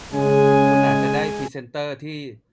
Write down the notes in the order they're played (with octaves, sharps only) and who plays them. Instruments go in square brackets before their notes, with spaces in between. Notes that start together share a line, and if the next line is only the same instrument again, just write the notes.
[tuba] C#3 [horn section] G#3 G#5